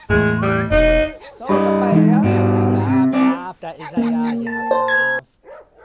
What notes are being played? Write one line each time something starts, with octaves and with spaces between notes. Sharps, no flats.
E2 A2 G#3
G3
E1 D#4
G2 G4 D5 D#5 B5
G#2 E3 D#4
G#2 B2 G3
C3
C4 D5
A#3
A5
C5
G#6